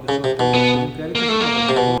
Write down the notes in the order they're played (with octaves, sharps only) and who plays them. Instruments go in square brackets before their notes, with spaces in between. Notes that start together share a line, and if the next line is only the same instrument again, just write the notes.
[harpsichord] C#3
C3
B2
[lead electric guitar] B3
A#3
A3
A#3
[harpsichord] C3
B2